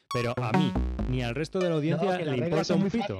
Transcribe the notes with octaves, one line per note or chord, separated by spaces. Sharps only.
C#6
B2
F#3
B1
G#1
D5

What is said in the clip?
Pero a mí, ni al resto de la audiencia le importa un pito.